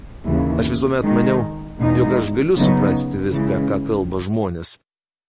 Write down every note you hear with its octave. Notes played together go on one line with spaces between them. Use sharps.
D#2 C#3 E3
D#3 G#3 D#4
E2 B2 G#3 D#4
C#3 F#3 B3 D#4
C#3 E3 G#3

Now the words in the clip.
Aš visuomet maniau, jog aš galiu suprasti viską, ką kalba žmonės.